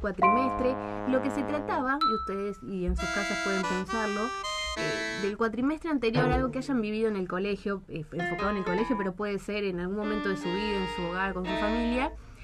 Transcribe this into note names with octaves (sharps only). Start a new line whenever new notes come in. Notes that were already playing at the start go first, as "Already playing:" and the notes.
G#2 F5 C6 D7
E6
E4 F5
D4 B4
G4
D#5 C6
A3 E4
D3 D#3 C4 F4 A4 A#4
F4
G#3
A4
E3
D4
G#4 A#4
A3 D#4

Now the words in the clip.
cuatrimestre. Lo que se trataba, y ustedes y en sus casas pueden pensarlo, eh, del cuatrimestre anterior, algo que hayan vivido en el colegio, eh, enfocado en el colegio, pero puede ser en algún momento de su vida, en su hogar, con su familia,